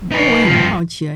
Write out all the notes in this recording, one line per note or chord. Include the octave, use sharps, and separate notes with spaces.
D#4 B4
G2 F3